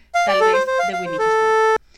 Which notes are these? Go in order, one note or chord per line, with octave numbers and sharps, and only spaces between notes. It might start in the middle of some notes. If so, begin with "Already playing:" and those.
F5
D5
A4
C5
C5
F5
F5
C5
A4